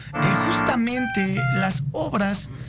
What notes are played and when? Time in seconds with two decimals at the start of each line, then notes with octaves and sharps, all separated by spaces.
0.13 A2 F3 A#3 D4 A4
0.95 G5
1.36 F5